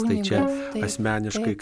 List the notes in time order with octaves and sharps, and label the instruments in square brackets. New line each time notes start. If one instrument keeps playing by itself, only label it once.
[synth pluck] C#4 C#5